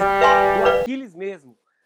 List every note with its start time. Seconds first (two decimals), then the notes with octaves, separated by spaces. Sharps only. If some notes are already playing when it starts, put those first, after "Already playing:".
Already playing: G3
0.21 B4 E5 G#5 C6
0.65 B4 D5 F5